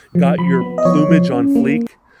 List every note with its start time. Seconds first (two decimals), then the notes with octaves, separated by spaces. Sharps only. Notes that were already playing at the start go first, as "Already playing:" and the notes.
0.15 F3
0.38 F3 B5
0.61 B3
0.78 D#5
0.85 F3 C#5
1.09 F3
1.32 C#4
1.55 A#3